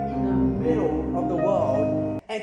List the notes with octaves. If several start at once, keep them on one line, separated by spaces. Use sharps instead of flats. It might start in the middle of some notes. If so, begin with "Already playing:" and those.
Already playing: C#2 F5
C3
C2
C2
D#3
C2
C2
D#3 F5
D#3 D#5
G#1
D#3 D#5
D#3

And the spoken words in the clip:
in the middle of the world, and